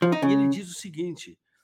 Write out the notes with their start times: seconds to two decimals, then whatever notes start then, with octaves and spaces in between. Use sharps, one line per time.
0.02 F3
0.12 D#4
0.22 C#3